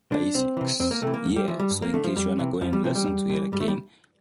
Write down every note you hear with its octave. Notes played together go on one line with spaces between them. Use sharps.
D3 D4
C2 C4
C3 E3
F2 C4
A#3
C3 E3 A3
A#3
E2
G3
E3 F3
G3
G2
A#3
D3 A3
F3
F2 G3
C3 E3
F2 F3
G3
C3 E3 F3
G3
E2
C3
E3
G2 G3
A3
G3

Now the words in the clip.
Basics. Yeah, so in case you wanna go and listen to it again,